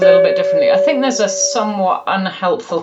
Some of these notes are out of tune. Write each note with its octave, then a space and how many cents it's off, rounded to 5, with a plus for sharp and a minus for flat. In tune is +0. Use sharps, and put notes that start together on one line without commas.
G4 -30 C#5 +45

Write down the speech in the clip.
a little bit differently? I think there's a somewhat unhelpful